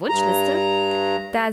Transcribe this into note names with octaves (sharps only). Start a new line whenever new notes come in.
G2 A#5